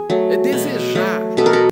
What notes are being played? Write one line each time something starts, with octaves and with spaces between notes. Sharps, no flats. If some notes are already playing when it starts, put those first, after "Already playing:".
Already playing: G#4
F#3 A3
B2
F#3 A3
B2 A4
A#4
A4